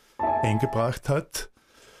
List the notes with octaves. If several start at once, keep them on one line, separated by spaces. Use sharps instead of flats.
E5 G#5 A5